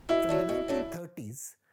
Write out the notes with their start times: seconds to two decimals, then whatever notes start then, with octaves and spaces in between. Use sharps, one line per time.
0.09 B2 E4
0.29 F#3 A3 D4
0.49 B2
0.68 F#3 A3 D4